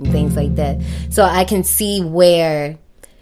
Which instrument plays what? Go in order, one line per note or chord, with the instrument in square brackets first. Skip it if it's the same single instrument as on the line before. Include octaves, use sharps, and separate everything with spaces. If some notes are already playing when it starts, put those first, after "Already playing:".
[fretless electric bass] D2 C3 E3 F3